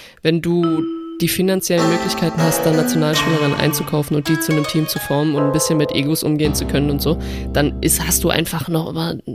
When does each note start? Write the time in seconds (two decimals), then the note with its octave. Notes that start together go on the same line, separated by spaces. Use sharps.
0.63 E4
1.78 A2 A3 C4 G4
2.38 E2 C#3 E3 A#3
2.73 B3
3.13 C#3 A3 D#5
4.26 E4
4.51 C#5
4.64 D#5
4.96 G#5
5.36 G#4 A4 B4 C5 D#5 E5
6.44 C2 G2 A#2